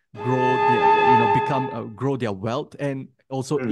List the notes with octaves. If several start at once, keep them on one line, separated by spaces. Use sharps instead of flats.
G#4 A5